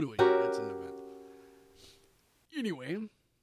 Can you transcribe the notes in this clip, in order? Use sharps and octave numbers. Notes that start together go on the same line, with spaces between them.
C#4 F#4 G4 A#4